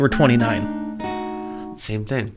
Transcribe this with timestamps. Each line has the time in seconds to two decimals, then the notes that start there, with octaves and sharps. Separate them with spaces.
0.11 A3 G5 F#6
0.40 D4 D#4
1.00 D#4 F#4